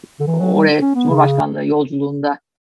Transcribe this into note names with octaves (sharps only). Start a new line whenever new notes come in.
D3
E3
F#3
G3
C#4
B3
C#3